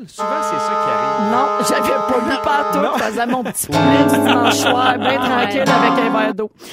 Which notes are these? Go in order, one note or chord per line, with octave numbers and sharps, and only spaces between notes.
G#3 G#4 A4
G#2 E3 F3 C#4 D4
F3 B3 C#4 F4 G4 C#5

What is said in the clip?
Souvent, c'est ça qui arrive. Non, j'avais pas bu partout. Non. Je faisais mon petit poulet du dimanche soir, bien Ah, tranquille ouais, avec un verre d'eau.